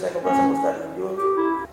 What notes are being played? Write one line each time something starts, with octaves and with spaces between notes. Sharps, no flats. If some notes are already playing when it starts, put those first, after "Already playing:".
C#4
G4
E4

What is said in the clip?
saya ngobrol sama Ustaz Ujul